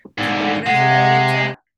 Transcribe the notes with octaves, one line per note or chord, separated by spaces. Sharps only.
G#2 D3
C3 G#3 F#5